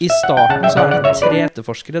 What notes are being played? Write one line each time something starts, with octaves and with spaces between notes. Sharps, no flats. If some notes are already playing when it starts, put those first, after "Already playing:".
E5
F#5
G5
C#3 F#5 A5
E5 G5
C#3 D5 F#5
D5 F#5
C#3 C#5 E5
B4 D5
D4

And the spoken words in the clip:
I starten så er det tre etterforskere.